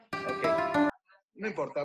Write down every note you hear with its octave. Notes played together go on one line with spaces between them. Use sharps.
G4
G4
E4
F4
D4